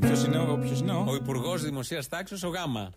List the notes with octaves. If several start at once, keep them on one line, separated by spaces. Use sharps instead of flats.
C3 A#3 B3 C#4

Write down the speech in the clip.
Ποιος είναι ο. Ποιος είναι ο... Ο Υπουργός Δημοσίας Τάξης, ο Γάμα.